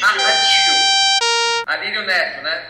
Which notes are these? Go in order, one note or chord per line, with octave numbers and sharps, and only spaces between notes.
G5
A#4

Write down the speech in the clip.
Ah, Alírio. Alírio Neto, né?